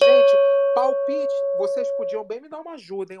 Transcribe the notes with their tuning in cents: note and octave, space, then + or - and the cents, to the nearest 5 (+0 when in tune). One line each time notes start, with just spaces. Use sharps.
C#5 +5